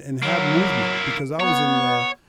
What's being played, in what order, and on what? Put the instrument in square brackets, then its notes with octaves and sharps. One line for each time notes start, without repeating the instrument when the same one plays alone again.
[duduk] F#3 [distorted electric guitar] A#3 E4
[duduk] B3 [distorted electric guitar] C#5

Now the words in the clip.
and have movement because I was in uh,